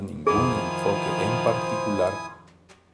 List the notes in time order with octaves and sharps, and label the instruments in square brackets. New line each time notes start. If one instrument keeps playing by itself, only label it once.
[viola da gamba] D#3 F3 [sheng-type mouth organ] E4 G#5 D#6 [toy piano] G#4 [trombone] C5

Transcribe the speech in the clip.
ningún enfoque en particular